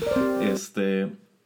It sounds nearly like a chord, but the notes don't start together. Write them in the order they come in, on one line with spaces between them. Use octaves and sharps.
A#4 D5 C5 C4 G4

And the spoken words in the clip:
este,